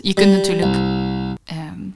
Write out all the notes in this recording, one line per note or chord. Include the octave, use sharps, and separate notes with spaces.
G3
C2